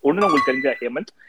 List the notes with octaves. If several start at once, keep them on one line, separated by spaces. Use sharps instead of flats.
D6
C#6
B6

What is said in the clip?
ஒண்ணு உங்களுக்கு தெரிஞ்ச ஹேமந்த்